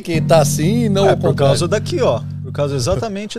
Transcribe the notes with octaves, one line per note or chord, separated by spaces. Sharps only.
G1 D3 F#3 A#3